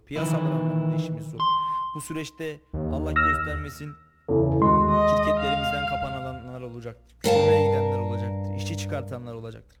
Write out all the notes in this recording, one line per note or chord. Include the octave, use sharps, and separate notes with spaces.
D#3 E3 E4
C6
D#2
E6 F6 A#6
E2 C#3 E4 A4
D#2 G#3 F#4 C6
D#5
F5
G2 A#4 F5 A5